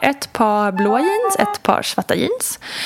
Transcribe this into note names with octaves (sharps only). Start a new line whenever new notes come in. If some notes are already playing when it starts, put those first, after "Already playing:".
A5
C4
A5
G4
G#4